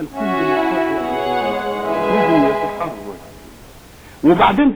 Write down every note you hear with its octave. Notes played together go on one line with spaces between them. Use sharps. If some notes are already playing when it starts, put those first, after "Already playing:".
C#4 F#4 E5 G#5
E4
B3 G#4 C#5 F#5
G#3
G#4 B4 E5 G#5